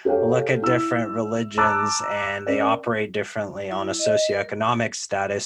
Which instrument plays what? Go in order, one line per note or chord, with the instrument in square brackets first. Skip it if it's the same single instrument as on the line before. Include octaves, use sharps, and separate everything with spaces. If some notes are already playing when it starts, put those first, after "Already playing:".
[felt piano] G4 A4 C#5 F5 G5
E4 E6
A5 A#5 D6 E6 F#6 A6
C#4 A#4 D5
[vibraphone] E4
D#5
A#4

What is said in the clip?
look at different religions and they operate differently on a socioeconomic status.